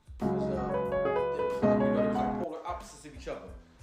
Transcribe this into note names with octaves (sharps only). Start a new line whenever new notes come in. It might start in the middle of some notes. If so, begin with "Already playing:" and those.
C#2 C#3 F#3 F#4
D#4
F#4
C#5
B4
C#5
G#4
B4
B4
C#2 B2 G#3 D#5
C#5
D#5
F#5